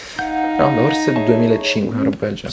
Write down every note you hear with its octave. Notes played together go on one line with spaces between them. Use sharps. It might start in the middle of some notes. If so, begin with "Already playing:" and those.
D#4 F5 F#5 G6
G#4 C#5 E5 A5